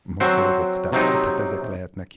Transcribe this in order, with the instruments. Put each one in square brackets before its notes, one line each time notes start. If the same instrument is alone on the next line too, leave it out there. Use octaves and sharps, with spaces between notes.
[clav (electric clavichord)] F#3 C4 F#4 C5
C3 F#3 C4 D#4